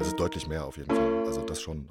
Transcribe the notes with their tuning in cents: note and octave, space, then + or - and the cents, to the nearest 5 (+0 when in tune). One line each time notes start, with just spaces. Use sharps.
D#4 +30 A#4 +0
A3 +45 C#4 +0 F4 -40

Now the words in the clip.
Also deutlich mehr auf jeden Fall. Also das schon.